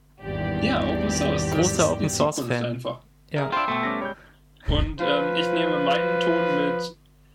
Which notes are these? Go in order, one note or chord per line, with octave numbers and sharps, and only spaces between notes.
G#1 E2 G2 G4 D5
G#4 A#4 E5
D4 F4 C5 E5 G5 B5 D6
B2 A3 G5 C6 C#6 E6
G3 B3 C#4 D6 A#6
G3 G#3 G4 C#5 G6
F3 B4